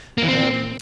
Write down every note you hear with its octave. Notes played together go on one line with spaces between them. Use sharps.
A#3
E3
C4